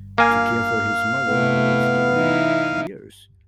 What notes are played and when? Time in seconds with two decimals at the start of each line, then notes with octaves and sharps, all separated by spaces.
0.18 A#3 F5 G#5
1.29 C3 A3 B3 E4
2.13 E3 D#4 E4